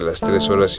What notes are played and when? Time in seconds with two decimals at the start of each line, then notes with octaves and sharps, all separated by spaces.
0.22 D3 F3 A3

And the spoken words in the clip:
las tres horas